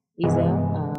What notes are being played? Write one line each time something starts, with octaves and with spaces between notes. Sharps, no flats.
G2 C3 E3 G#3 B3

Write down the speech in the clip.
إذا